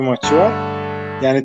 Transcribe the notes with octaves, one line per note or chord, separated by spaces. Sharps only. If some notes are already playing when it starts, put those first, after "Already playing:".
Already playing: C#5
G2 D3 A3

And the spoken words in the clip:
maçı var. Yani